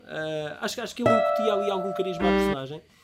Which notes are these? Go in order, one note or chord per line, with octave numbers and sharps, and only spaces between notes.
D5 E5 F5 E6
A#1 G3 D#4 G4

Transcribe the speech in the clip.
Eh, acho, acho que ele incutia ali algum carisma à personagem,